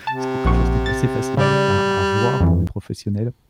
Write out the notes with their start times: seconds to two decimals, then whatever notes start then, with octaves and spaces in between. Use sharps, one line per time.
0.07 C3 A5
0.45 A#1 F#5 C#6
0.86 A6
1.37 C#3 G3 D5
2.40 F2 E3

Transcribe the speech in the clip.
C'est quelque chose qui est assez facile à, à, à voir pour des professionnels.